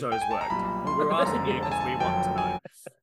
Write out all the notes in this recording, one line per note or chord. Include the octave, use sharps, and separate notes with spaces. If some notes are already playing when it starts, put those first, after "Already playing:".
G5
G#5
A5
A#5
B1 A#2 G3 B5
C6
F2 D3 F3 G#3 A#5
A5
G#5
A5
F#1 F2 D3 F#3 G5
G#5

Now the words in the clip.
shows worked. Well, we're asking you because we want to know.